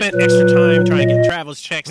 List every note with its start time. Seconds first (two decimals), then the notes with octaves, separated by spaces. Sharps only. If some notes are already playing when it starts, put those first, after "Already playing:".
0.13 A#2 F#3 B4
0.99 A#2 D#5